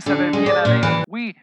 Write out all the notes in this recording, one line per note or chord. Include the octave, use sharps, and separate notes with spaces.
D3
G#3
D5
A#2
E3